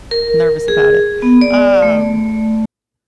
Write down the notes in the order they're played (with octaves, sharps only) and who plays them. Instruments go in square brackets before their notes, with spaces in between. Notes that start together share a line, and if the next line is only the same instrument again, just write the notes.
[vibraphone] A#4
G#4
B3
D5
A3